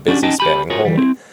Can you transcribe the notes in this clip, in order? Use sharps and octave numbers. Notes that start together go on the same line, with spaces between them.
C#4 D4 F#4 G4 D5
C#4 D#4 D#5 G5 A5
G4 G#5 B5
F4 F#4 G#4 A#4 C#5
E3 G3
C4 E4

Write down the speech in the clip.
busy spamming Holy.